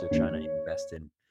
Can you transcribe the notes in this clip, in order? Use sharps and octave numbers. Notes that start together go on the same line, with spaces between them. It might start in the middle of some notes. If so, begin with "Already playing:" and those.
Already playing: C#5
D#2